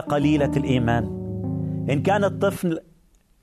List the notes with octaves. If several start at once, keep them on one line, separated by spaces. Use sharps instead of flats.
F#3 D4
D#2 D#4
D#2 D4
D3
F#3
D#2
F#3
G#2
G#2
D#3 C4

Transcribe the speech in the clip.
قليلة الإيمان. إن كان الطفل